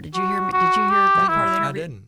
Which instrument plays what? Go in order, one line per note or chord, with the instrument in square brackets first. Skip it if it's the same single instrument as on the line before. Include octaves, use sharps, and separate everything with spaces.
[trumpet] F#4
F#4
G4
E4